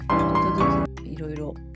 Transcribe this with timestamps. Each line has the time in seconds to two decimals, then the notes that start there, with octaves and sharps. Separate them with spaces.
0.10 A1 G2 E3 G3 C6
0.35 C6
0.60 E2 C#3 E3 G3 C#6